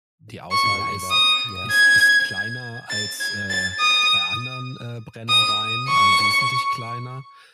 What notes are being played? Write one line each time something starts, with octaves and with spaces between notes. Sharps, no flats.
C#6
D#6
G#6
A6
G#6
A6
D#6
D#6
C#6